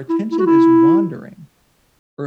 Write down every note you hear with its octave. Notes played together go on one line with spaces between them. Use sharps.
E4
E4
F#4
E4